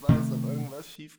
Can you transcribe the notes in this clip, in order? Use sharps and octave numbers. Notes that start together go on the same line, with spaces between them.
C3 D#3 A3